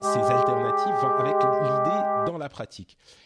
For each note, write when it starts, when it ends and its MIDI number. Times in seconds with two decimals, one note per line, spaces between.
0.02 2.27 56
0.02 2.27 67